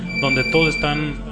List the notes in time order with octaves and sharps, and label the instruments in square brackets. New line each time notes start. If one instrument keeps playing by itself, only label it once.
[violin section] D7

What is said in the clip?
donde todos están